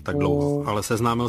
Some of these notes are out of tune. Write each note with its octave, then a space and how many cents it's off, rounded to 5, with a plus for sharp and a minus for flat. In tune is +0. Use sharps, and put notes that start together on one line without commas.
D3 -35